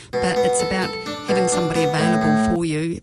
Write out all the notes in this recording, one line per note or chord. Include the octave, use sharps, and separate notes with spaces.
B2
B3
A4
A4
D4
B2
D4
B3
A2
A2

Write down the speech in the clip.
But it's about having somebody available for you.